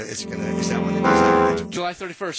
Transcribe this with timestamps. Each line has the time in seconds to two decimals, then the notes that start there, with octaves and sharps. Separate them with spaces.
0.18 F2 G3 A3
1.04 E2 C4